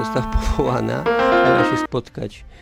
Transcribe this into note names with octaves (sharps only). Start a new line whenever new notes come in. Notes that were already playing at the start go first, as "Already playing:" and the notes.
Already playing: A3
A#3
C4
F4
F4
D#4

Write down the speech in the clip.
została powołana, miała się spotkać